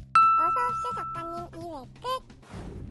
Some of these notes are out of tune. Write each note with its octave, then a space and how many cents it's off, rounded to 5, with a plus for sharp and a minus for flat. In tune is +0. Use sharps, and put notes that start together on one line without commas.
E6 +10